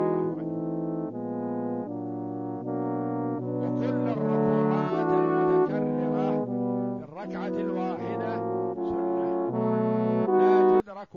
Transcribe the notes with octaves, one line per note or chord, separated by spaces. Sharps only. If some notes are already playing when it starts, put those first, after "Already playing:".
Already playing: E3 G#3 B3 D#4 F#4
E3 A3 C4 D#4
A#2 F3 G#3 B3
A#2 F#3 A#3 D4
B2 F#3 A#3 D4
B2 F#3 B3 D4
D3 F#3 A3
E3 A3 D4 F#4
D#3 G#3 B3
B2 G3 B3
F#3 B3 E4
A2 F3 A#3 C#4 F#4
F#3 A3 C#4 F4
B2 F#3 A3
G3 B3 D#4 F#4